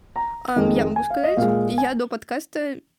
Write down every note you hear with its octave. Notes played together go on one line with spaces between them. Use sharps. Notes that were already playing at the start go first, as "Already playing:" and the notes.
A#5
F2 D#3 G#3
G#5
F5
D#5
A#2 G#3 F5
G#5